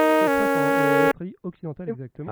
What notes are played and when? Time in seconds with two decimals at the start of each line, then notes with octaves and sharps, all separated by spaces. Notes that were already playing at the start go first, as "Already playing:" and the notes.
Already playing: D#4 A#4
0.28 C#4
0.80 A4
0.89 A#4